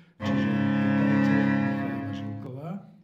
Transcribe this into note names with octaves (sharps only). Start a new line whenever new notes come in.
G#2 C#3